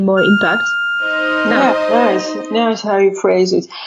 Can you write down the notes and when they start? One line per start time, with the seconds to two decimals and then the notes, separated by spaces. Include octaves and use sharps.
0.17 F6
1.02 D#4 C5 D#5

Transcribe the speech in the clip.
more impact. Yeah, nice, nice how you phrase it,